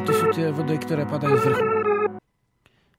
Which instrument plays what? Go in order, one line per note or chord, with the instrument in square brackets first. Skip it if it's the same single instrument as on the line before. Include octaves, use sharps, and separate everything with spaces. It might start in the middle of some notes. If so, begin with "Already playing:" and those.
Already playing: [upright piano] G#2 F#3 B3
[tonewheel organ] A4
[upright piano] G#2
B3
G#2
[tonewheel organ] G#4
[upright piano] F#3 [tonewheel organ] A4
[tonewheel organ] B4
A4
[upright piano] G#2
[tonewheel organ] G#4